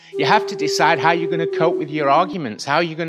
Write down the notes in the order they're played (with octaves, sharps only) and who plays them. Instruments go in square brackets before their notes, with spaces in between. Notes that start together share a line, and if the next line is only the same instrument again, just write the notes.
[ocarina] G4
G4
F#4
E4
D4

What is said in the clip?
You have to decide how you're going to cope with your arguments, how you're going